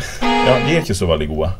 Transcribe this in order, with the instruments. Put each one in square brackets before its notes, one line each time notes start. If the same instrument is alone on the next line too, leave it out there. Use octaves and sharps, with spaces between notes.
[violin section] A#3 G#4 A#4 [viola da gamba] B3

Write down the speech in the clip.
ja, de er ikke så veldig gode.